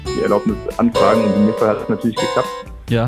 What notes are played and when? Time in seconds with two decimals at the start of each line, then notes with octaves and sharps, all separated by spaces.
0.06 F#4
0.95 B3 D4 G#4 A#4 C5 C#5
2.17 B4 C5 F#5 G#5 A#5